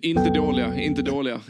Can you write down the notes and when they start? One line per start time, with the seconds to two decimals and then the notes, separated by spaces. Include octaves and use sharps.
0.15 C2 F2 F#3 B3 A4 G5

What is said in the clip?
Inte dåliga, inte dåliga.